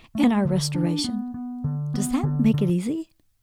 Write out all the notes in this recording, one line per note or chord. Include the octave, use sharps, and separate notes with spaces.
A3
D3
D4
B3
B3
D3
B3
D3
D3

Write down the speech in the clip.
and our restoration. Does that make it easy?